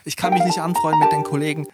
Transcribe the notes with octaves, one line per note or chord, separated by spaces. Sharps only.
D#4 G4 A#4 F5
G5
F5
A5
A#5
A#5
D4 G4 A#4 A5